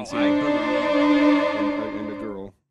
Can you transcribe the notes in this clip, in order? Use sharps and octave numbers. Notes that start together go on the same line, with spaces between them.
D4 D#4 C5